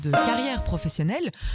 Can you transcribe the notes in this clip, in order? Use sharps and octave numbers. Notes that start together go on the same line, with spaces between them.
G#3 D#4 F5